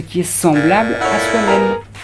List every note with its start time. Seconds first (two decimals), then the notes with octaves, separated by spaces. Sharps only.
0.55 A#2
1.01 E4 A4 C#5 F#5
1.48 B3 G#4 A#4 A#5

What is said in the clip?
qui est semblable à soi-même.